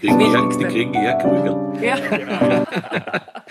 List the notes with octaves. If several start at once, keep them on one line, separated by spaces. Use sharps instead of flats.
B2 G3 B3 D4 A5
D6
C#6
F#5
E5
C#3 G3 D4 D5
C#5
B2 G3 D4 D5